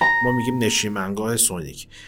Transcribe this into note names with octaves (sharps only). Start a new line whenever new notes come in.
A#5